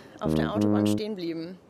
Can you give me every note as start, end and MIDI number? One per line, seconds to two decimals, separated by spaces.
0.25 0.44 39
0.56 0.93 44